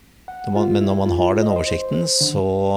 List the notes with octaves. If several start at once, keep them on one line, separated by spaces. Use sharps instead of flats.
F#5
F4
E4
F4
D#5
C5
D3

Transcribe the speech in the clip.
men når man har den oversikten, så